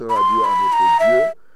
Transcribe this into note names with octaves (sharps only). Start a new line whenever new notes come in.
B5
C6
B5
A#5
E5